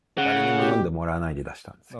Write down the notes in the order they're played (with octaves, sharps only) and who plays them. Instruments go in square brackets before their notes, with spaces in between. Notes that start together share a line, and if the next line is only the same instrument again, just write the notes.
[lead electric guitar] C#3 [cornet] F#5
[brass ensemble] B2 G4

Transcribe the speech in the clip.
誰にも読んでもらわないで出したんですよ。